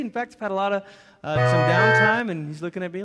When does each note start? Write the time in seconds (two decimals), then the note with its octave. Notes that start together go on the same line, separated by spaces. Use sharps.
1.36 B2 B3 D#5
1.76 A4 G6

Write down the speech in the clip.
In fact, I've had a lot of uh, some downtime, and he's looking at me